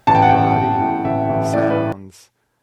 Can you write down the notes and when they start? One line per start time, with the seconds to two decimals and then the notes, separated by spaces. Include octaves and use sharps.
0.07 A1 A5
0.15 G5
0.22 F#5
0.29 A1 G5
0.55 A1
0.80 A2
1.04 A1 E5
1.29 A1
1.53 A2 D5
1.70 B4